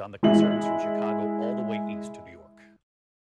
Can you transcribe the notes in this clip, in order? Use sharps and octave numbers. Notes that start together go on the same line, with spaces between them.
G#3 E4 F#7